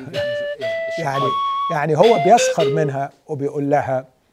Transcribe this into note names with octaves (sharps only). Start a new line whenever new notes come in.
D5
E5
C#6
F5
C5
G#4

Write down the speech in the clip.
يعني يعني يعني هو بيسخر منها وبيقول لها